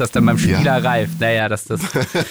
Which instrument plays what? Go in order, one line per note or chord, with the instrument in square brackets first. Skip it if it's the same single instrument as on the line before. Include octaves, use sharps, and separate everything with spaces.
[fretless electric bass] E3 G#3 A#3 B3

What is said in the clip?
das dann beim Spieler Ja. reift. Naja, das, das,